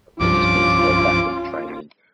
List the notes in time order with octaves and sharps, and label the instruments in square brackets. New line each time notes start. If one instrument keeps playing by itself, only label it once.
[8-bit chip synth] C2 G2 F3 [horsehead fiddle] C#4 F4 [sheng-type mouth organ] D6